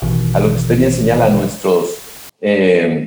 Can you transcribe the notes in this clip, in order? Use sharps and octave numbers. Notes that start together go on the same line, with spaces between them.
A1 B2 D#3 E3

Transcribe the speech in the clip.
a, lo que usted bien señala, a nuestros